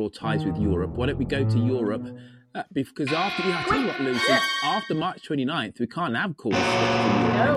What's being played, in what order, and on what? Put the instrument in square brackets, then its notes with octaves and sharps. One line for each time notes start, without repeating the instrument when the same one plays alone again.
[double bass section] D#3
E2
F1
A2
B2
[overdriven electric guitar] F4 F#4
[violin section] C#6 G6 A#6
[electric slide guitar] A#2 F#4 C#5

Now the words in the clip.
all ties with Europe, why don't we go to Europe? Uh, because after, yeah, I tell you what, Lucy, yes. after March 29th, we can't have calls for, from Europe No,